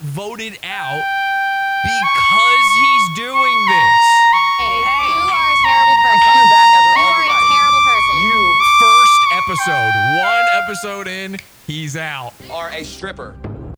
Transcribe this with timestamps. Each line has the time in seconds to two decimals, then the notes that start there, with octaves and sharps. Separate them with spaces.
0.71 G5
2.03 C#6
2.69 C#6
3.35 C#6
3.68 A#5
4.33 C#6
4.99 D6
5.32 C#6
5.64 A#5
5.97 A#5
6.96 C#6
7.29 D6
7.95 C#6
8.60 D6
9.26 C#6
9.59 G5
10.24 F5